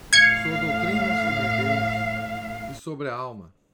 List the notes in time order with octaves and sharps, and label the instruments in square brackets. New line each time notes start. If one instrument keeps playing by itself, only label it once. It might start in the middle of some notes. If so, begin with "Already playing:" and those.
[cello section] A2 F5 [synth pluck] G#6 C#7